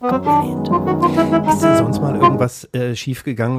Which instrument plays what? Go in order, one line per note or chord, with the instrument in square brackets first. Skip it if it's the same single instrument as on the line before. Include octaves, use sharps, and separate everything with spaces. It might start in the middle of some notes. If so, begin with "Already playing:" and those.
[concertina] B3
[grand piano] F#2 [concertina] C4
[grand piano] D#3 [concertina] D4
[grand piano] B3
G#3
[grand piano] F#2 [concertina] F4
[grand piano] D#3 [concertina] F#4
[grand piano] B3 [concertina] F4
[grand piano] G#3 [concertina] E4
[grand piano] G#1 [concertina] E4
[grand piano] G2 [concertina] D#4
[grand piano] G#3 [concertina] E4
[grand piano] D#3
G#1
G2
[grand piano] G#3 [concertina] F4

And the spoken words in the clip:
abgelehnt. Ist denn sonst mal irgendwas äh, schiefgegangen?